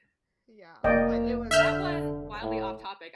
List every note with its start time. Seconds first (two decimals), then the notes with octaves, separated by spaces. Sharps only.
0.84 F1 A#3 D5 D#5 G5
1.51 D3 E5 F6 G6
2.42 A2